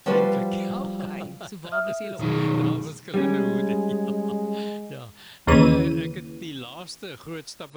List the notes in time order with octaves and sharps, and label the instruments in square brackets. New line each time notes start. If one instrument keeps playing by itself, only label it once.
[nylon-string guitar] F3 G3 F#4 G4 B4 C5
[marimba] E5 D#6 F6
[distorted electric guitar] B1 D#3 [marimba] D#4 G#4
[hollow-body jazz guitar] G3 C#4 [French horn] G#3
[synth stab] D#2 C#3 E3 D#7